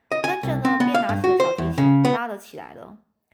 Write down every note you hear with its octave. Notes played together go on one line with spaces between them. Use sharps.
D#5
G#5
C2
C4
B3
F5
G2
F#4
C5
E2
C#3
B3